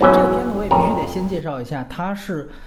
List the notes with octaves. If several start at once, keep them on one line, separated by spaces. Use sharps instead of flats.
G#2 B2 E3 F#3 C#4
A1 F2 A#4